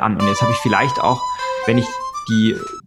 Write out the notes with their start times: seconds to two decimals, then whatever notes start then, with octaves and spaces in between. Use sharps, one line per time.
0.20 D5 C6
0.35 B5
0.50 C6
0.59 A5
0.65 B5
1.39 C5
1.62 F#5
1.73 G5
1.82 A5
1.90 B5
1.99 C6
2.14 D6
2.29 F#6
2.44 F#6
2.59 E6